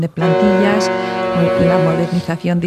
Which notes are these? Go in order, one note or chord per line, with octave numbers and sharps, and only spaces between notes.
A#2 F#3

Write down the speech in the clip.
de plantillas, la modernización de